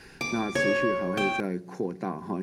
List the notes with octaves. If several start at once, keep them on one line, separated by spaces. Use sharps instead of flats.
D6
C#5
G5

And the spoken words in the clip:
那持续还会再扩大哈。